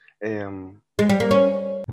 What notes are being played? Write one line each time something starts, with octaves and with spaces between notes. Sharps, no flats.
G#3
G3
A#3
C#4